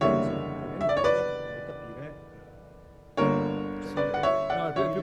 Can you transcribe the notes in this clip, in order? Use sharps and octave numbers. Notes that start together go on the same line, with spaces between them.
F#1 E2 D3 G3 A#3 C#5 E5
E5
D5
C#5
B4 D5
G1 G2 D3 A#3 A#4 C#5
B4 D5
F#5
C#5 E5
D5 F#5
C#5 E5